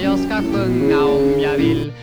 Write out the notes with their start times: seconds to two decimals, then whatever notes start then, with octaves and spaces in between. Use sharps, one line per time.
0.02 F#2 C#4
0.36 F#2
0.42 A2
0.61 B2
0.80 C#3 E4
1.20 C#4
1.58 F#2 E4